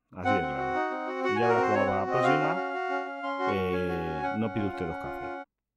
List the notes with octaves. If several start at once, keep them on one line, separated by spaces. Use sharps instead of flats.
C4 F#5
C4
F#4
D#4
C4
F#4
F#4 F#5
F#4 G#5
A#4
C4 C5
C4 C#5
F#4 F#5
C4 D#5
F#4 F5
C#4
F#4
F#4
C#4
C#4
C#4 C6
F#4
C#6
C#4
C#4 G#5
F#4
C#4
C#4 F#5
C#4
F4
C#4
C#4
F4
C#4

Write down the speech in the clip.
Así de claro. Y ya verás cómo para la próxima eh, no pide usted dos cafés.